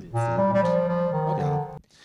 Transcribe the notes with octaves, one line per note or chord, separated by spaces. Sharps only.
A#2
G3
G3
F3
F3
D#3
D3